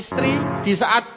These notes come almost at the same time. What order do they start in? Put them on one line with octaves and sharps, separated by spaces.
F#2 F3 C#3 A2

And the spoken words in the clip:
istri di saat